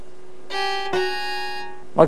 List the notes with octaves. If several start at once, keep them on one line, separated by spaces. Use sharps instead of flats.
G4 G#5
F#4 G#5 A#5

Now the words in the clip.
Maar